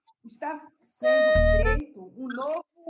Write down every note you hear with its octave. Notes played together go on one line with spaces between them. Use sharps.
D#5
D#1
A4